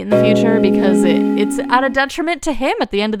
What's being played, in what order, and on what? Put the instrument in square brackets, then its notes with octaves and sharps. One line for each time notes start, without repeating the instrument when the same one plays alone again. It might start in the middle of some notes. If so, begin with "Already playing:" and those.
[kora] B2 [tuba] G#3 [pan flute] C#4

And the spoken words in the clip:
in the future because it it's at a detriment to him at the end of